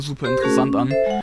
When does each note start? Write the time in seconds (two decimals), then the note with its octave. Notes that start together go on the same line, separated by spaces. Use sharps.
0.24 G4 C5 C6
0.40 A3 C#4 F#4 G#4 A#4
0.55 C#4
0.91 A4 C5 E5
1.06 G#3 F#5